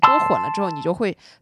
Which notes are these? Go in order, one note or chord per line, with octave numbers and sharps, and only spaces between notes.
A5 C6 E6